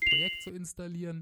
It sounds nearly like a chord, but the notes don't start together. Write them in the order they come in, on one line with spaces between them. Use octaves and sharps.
C7 F7 F#7